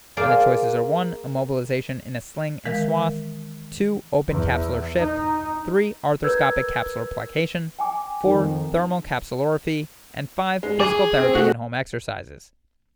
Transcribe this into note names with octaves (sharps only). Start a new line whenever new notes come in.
A#3 G#4 C5 D5 F5
D#3 E3 G#3 A#4 F5
E2
D#4
A#4 B4 E6 G6 G#6
G5 G#5 D6
F2 D#3
G#3
G#4 D6
C4
A3 F#4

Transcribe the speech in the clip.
And the choices are 1. Immobilization in a sling and swath, 2. Open capsular shift, 3. Arthroscopic capsular plication, 4. Thermal capsulorrhaphy, and 5. Physical therapy and home exercises.